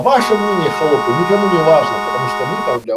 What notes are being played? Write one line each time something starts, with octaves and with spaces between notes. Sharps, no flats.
G#3 F#4 A#5 C#6